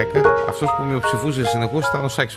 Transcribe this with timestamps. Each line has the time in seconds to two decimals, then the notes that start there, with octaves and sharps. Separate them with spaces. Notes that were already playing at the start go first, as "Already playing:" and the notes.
Already playing: A#4
0.16 G#4
0.24 A#4 C#5 G#5 C#6 F#6
0.64 F5 A#5 D#6
1.03 G#4 D#5 A#5 C#6 F#6
1.43 A#4 F5 G#5
1.82 C#5 G#5 B5 F6